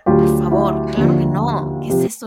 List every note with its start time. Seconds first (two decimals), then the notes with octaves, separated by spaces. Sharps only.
0.06 D2 D3 F#3 F4 G4
0.51 E4 F#4
0.97 D#2 D3 F3
1.90 C3 F3